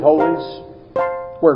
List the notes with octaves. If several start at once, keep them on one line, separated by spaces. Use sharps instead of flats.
G4 C5 F5 A#5
C5 F5 A5 C6